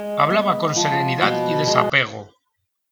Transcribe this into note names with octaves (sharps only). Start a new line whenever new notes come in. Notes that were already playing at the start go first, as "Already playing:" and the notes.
Already playing: G#3
B3
F3
B2
G#3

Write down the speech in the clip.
hablaba con serenidad y desapego.